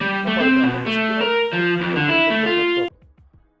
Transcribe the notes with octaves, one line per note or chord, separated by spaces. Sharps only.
G3
A3
C4
B2
A3
A#4
F3
F2
D3
E4
A3
F4